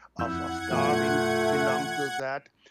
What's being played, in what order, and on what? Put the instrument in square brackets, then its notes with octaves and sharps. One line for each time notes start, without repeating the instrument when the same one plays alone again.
[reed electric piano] F2 E6 G6 [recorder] E4 [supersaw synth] F#5 G#6
[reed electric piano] F#2 B2 E3 [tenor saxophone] A3 [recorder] F4